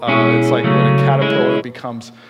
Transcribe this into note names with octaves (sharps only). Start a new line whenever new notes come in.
B2 G#3 C#4 E4 G#4
C#3 F#3 A3 C#4
G#3 C#4 E4